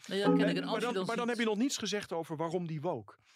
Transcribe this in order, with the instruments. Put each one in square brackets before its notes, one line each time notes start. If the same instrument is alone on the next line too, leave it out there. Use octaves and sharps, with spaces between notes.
[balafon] F3 C4 C#4 G#4 B4